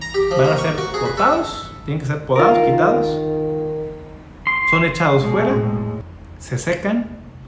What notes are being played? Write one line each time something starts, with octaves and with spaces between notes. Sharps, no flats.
A#5
G4
F3
A#3
C#6
F#4
G#4
B4
A4
D#3 F4 A#4
C6
B2 G#3
A2